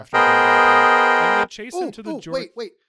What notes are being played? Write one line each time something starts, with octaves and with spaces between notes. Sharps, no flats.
B3 G#4 A#4 C5 D#5 G5